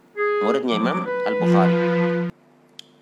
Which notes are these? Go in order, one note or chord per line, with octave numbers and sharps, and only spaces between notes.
G#4
F3 F#3 D6
B4
F3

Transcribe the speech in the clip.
Muridnya Imam Al-Bukhari.